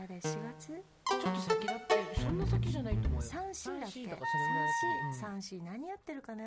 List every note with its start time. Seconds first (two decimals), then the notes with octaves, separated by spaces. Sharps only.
0.24 D#3
1.06 G4 B5 C6
1.26 F#3
1.50 A4
1.68 F#5
1.90 F#4 A4 D#5
2.17 B2
2.29 E3
2.42 A#1
2.54 C#2
2.67 C3
2.92 A2
3.05 D2
4.24 A#5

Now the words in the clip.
あれ4月5月？ちょっと先だえ、そんな先じゃないと思うよ。3C だっけ？3C とかそれぐらいだと思う。うん 3C 何やってるかね？